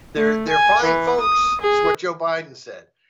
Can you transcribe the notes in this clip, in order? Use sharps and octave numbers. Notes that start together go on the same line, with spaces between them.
A3
G#5
E3
D#6
G#4